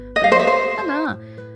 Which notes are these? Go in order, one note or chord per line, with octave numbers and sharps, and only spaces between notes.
D#5
F5
C5
E5
C5